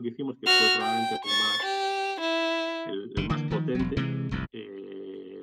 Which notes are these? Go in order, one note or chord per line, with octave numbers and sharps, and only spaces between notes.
F#4 F6
G5
C#6 A6
G4
E4
F#1 D#3
D3 E3 A#3
D#3 F3
E1 F#3
C3 E3 G#3
F1 C2 G2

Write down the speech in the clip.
que hicimos, que fue probablemente el más, el, más potente, eh,